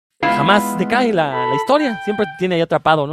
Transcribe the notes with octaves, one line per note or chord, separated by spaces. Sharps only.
G#3 B3 E4 F4 F5
A4 B5
G5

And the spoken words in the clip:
jamás decae la, la, historia, siempre tiene ahí atrapado, ¿no?